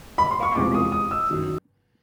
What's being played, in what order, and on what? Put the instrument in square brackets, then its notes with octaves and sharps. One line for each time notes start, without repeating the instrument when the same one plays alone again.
[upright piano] B5
C6
C#6
E2 C3 F3 G#3 D6
D#6
D#6
E6
F#2 D#3 F#3